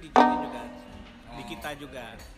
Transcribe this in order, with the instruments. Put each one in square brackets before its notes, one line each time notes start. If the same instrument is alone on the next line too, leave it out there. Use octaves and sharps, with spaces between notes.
[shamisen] B3 D4 D#4